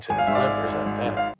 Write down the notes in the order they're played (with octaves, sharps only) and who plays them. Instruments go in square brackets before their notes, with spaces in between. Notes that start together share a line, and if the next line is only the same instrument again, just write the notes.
[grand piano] G#1 G#5
F5
G#2 E5
D5 F5
G#3
G#1
G#1
G#2
F5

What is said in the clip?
to the Clippers at that.